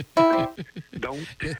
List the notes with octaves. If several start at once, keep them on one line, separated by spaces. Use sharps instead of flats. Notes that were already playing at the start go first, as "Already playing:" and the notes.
D#3 E4
G3 C4